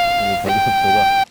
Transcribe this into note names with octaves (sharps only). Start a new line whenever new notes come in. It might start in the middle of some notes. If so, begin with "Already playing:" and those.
Already playing: F5
G5